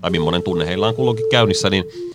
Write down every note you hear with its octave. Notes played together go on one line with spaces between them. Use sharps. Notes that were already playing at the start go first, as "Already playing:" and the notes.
G4
A4
F4